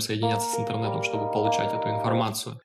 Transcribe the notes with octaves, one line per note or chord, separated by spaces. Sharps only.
A#3
A#4
G3
D#4
A#3
A#4
C4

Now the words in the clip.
соединяться с интернетом, чтобы получать эту информацию,